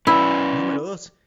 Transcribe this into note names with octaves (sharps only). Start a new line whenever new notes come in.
C#4 E4 B4 D5